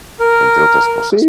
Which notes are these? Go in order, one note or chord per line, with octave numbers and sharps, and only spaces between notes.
A#4